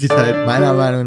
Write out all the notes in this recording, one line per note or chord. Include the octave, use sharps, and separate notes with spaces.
D3 D5
D4
F#3